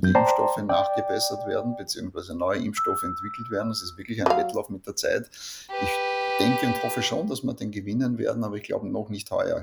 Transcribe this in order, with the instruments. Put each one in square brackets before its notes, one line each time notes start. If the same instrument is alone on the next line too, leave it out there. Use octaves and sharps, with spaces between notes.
[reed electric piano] F#2 G6
C5 D5 G5 A5 A#5 C6
D5 G5
[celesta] E6
[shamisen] F#3 F5
[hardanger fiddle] G4 B4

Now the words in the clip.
die Impfstoffe nachgebessert werden, beziehungsweise neue Impfstoffe entwickelt werden. Es ist wirklich ein Wettlauf mit der Zeit. Ich denke und hoffe schon, dass wir den gewinnen werden, aber ich glaube noch nicht heuer.